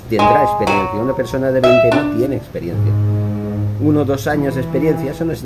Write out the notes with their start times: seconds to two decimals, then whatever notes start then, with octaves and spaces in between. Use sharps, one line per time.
0.19 G#3
0.67 F#3
1.64 E5
1.92 D4
2.70 G#2
4.31 E3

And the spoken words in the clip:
tendrá experiencia, una persona de 20 no tiene experiencia. Uno o dos años de experiencia, eso no es